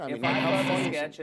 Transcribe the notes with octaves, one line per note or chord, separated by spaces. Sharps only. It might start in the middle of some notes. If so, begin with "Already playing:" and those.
D2 C3